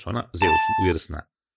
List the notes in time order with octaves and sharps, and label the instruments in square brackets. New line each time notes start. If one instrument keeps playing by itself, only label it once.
[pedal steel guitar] A5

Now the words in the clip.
Sonra Zeus'un uyarısına